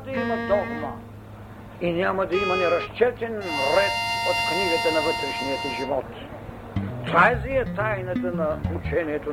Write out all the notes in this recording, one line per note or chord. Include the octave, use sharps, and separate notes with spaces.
A#3
G#4
F5 A#5
G2
B2
E3
C2
D#1
F3
B2
B3
F3
D2
F2
D#2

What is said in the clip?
да има догма и няма да има неразчетен ред от книгата на вътрешният ти живот. Тази е тайната на учението